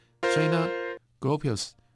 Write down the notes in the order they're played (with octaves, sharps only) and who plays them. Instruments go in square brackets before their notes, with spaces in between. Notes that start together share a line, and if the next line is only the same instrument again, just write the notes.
[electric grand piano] F4 A#4 C5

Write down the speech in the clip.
所以呢，Gropius